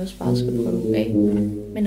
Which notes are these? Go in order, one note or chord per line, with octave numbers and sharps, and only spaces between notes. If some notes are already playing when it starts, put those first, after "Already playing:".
B2
A#2
A2
G#2